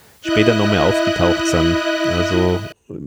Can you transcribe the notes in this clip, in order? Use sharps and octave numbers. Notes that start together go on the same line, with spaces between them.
E4 D#5 F#6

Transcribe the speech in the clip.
später nochmal aufgetaucht sind. Also